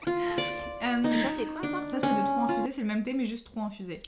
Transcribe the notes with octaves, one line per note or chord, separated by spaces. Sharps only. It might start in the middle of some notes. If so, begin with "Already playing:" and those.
F4
D5
D#4
D4
C#4
F4